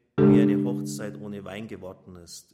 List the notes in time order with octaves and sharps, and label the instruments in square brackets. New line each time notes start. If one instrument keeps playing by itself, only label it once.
[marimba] C#3 G#3 D4 G4 A4